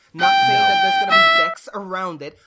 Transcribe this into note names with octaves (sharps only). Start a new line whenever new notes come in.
G5
E5